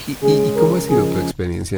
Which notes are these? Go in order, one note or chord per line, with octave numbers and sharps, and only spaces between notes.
C#3 G#3 G#4
A#4
C#3 F3 G#3 G#4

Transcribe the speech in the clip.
¿y, ¿y, cómo ha sido tu experiencia